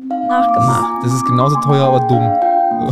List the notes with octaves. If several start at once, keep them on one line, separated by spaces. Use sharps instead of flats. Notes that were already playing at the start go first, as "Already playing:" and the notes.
Already playing: C4
D#4 F5
D6
A#3
D6
F4 A#5
G#5
C4
D6
D4 D6
C6
A#3 G#5
G5
G#4 G5
D4 F5
F4 G5
A#3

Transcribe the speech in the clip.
das, nachgemacht. ist, das ist genauso teuer, aber dumm. So.